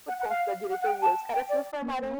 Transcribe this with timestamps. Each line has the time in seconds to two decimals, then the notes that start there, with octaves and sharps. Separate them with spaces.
0.08 F#5
0.19 F#5
0.29 F5
0.70 F#5
0.81 F#5
0.86 G5
1.02 A5
1.33 G5
1.49 D5